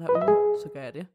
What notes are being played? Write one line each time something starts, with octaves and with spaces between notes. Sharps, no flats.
B4
D#5
E5
G#4